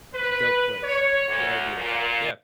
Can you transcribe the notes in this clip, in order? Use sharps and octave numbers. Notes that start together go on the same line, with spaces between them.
B4
C#5
D2
A#2